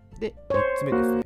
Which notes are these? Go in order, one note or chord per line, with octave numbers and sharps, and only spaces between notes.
C5 C#5
A#3 F#4